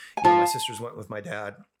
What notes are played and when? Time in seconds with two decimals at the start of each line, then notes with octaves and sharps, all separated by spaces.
0.17 G#5
0.25 F3 F4 A5